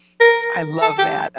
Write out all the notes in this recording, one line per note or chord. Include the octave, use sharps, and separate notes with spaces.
A#4
A4
G4